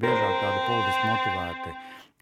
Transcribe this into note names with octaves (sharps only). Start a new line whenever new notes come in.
C4 A#4 C5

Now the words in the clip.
biežāk tādi politiski motivēti,